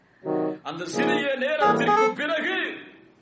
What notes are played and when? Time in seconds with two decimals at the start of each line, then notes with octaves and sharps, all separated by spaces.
0.24 C3 D#3 F#3
0.92 C#3 F3 A#3 D#4 G#4
1.61 A2 E3 G3 A#3 G#4
1.87 G#4
1.96 A4